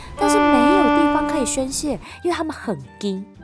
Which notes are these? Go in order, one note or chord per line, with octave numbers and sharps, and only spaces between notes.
D4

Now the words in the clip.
但是没有地方可以宣泄，因为他们很硬。